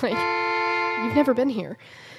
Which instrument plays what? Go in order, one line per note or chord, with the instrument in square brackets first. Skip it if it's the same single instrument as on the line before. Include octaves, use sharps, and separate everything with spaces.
[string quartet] F4 A4